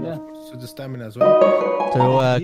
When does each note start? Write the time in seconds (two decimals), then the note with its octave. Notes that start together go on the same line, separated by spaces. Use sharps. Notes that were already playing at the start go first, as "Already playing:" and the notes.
Already playing: D#4
1.21 D#4 F#4 B4 D#5
1.41 C#5
1.61 B4
1.80 G#5
2.00 A#5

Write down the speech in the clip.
Yeah. of course so the stamina as well. So uh,